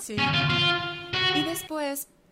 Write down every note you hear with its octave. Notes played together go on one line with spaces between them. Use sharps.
C#4
F4
F4
F#4